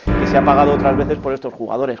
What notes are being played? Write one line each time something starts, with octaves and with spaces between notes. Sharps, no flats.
A#1 G2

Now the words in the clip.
que se ha pagado otras veces por estos jugadores.